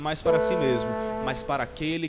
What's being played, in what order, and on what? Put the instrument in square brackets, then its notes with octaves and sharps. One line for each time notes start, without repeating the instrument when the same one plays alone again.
[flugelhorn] A3 [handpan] B4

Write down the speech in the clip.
mais para si mesmo, mas para aquele